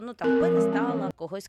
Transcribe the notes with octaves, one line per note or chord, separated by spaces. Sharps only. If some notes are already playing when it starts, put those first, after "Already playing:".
C4 A#4
F3
G#3
C#4
E3